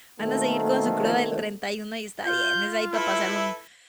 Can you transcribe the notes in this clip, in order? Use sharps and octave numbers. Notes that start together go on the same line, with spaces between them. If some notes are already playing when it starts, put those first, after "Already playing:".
B2 D#3 A3 A#3 C4 A4
F4 G6
E4 A4 B4 E5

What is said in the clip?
van a seguir con su cruda del Exacto. 31 y está bien, es ahí para pasar un,